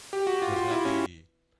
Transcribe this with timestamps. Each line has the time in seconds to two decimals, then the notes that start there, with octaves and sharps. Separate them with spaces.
0.13 G4
0.27 F#4
0.42 F4
0.56 F4
0.71 E4
0.85 C#4